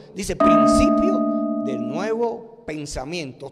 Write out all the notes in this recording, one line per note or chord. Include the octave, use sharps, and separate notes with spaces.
A3 A#3 D4 D#5 E5 D#6